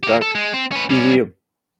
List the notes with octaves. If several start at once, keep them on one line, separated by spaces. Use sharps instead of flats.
A#3 G4
A4
G#3
C4
C#4 B4
G3 C#4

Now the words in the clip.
так. І